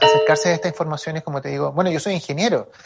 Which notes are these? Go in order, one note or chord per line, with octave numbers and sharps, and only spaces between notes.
A4 D#5 A#5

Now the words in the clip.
acercarse a estas informaciones, como te digo, bueno, yo soy ingeniero.